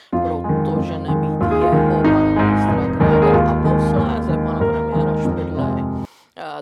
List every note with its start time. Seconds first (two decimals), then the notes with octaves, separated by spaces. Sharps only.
0.12 F2 F4
0.44 D#3 G#3
0.76 F2
1.08 D#3 G#3
1.40 D#2 F4
1.51 G#4
1.61 F4
1.72 D#3 G#3
2.04 G#1 D#4
2.36 G#2 G#3
2.68 F1
3.00 D#2 D#3 G#3
3.11 A#4
3.22 G#4
3.33 D#2 F4
3.65 D#3 G#3
3.96 D#2
4.29 D#3 G#3
4.60 D#2 A#4
4.92 D#3 G#3
5.25 F2
5.57 C3 G#3